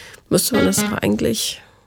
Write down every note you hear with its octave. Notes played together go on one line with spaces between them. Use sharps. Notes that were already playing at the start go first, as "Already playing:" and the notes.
C#4
G#3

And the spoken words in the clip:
müsste man das doch eigentlich.